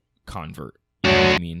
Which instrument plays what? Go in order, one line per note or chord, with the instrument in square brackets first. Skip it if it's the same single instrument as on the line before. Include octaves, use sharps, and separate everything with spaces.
[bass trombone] F#3 [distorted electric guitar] D4 F#4